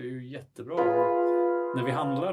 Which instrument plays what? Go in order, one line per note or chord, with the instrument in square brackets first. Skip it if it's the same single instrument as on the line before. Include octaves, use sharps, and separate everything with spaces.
[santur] F4 G#4 B4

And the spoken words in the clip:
ju jättebra. Och när vi handlar